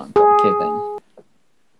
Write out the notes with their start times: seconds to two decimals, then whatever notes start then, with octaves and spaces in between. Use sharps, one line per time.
0.16 G#4